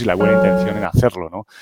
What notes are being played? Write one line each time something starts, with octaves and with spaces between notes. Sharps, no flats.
F3 F#3 A4 C#5 G#5 F6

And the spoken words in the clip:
y la buena intención en hacerlo, ¿no?